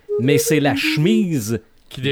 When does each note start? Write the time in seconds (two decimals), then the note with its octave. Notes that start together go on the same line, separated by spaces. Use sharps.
0.09 G#4
0.23 G#4
0.27 A#4
0.46 A#4
0.65 C#4
0.83 D#4
1.02 F4